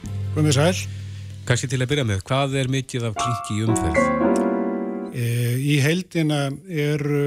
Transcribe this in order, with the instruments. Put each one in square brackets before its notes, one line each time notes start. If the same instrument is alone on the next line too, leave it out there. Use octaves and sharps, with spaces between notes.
[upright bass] G2 C#3
[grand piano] F5 C#6 D6 E6
F#3 E4 F#4
D#2 C4 C#5 C#6 B6 C7
G3 A#3 B3 C#4 E4 F4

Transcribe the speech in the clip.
Komið sæl. Kanski til að byrja með, hvað er mikið af klingi í umferð? E, í heldina er